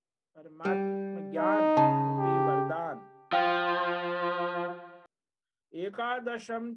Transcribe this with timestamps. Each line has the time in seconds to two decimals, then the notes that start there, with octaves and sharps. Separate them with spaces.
0.65 G3
1.37 D#4
1.77 C#3 A5
2.19 G4
3.32 F3 F5 G5 F6